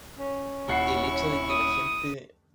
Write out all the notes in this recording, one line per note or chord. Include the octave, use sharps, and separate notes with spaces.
C#4
D#1 E4 F#5 C#6 C7
D#6